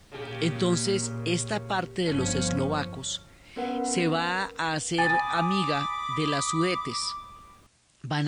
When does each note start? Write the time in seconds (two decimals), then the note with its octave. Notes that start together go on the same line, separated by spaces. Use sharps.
0.12 A#2 C#3 G4
2.06 G1 F3 C#4
3.56 B3 C#4 A#4 B4 F#5
4.98 G#5 B5 D6 D#6 A6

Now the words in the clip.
Entonces, esta parte de los eslovacos se va a hacer amiga de las sudetes. Van